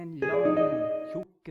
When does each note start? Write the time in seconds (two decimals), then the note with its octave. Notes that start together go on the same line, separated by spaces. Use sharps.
0.22 G#4
0.34 D5
0.45 D#4
0.57 D#5